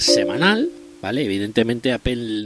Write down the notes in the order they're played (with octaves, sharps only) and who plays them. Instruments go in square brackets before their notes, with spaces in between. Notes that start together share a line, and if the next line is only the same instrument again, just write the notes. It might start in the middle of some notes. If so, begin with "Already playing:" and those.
[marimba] D4 F4 C5 D5